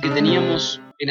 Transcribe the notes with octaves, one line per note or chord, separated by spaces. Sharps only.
C#3
D4
G#3
C3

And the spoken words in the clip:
que teníamos en